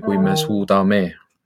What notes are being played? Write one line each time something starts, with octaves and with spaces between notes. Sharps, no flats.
A3
D4
A3
D#3